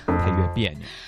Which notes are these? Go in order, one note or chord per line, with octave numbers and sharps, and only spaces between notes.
F2